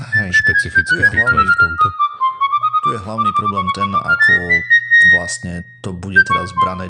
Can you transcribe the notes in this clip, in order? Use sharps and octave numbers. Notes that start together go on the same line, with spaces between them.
A6
A6
A6
G#6
G6
F#6
G#6
A#6
F6
E6
F6
F6
D#6
D6
C6
C#6
D6
D#6
D#6
D6
D6
D#6
D6
D6
C#6
C#6
C#6
D6
F6
A6
A#6
B6
A#6
A#6
G6
C#6
C6